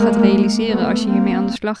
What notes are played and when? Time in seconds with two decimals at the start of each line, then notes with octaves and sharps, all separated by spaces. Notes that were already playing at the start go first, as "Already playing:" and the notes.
Already playing: G#3 A#3
0.68 A3 B3
1.07 A#3 C4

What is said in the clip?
gaat realiseren als je hiermee aan de slag